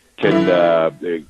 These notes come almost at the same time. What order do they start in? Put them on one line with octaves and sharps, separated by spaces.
E3 D3 E4